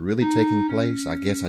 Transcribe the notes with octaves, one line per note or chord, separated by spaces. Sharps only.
D#4
C#4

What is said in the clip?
really taking place? I guess I